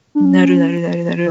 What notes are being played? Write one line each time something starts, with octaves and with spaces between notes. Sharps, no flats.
D4
C#4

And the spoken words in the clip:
なるなるなるなる。